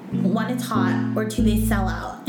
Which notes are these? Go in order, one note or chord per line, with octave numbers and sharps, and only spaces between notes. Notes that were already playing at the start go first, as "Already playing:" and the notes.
C3 F#3 A#3
A#2 A3 C4 F4
A1 A2 A3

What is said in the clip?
one, it's hot, or two, they sell out.